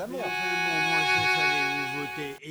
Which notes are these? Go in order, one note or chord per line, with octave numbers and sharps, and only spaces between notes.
F#4 G#5